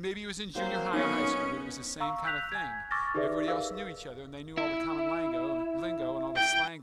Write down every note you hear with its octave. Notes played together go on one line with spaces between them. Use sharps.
F#3 A#3 C4 C5
B3 C#4 D#4 C#6 D#6
F5 A#5 C#6 E6
E6 F#6 G6 B6 F7
G#5 G#6
C#6 D6 E6 F6 A6 A#6
D#4 G4 G#4 B4 D5 E5
G#4 A#4 F5 E6
E4
G5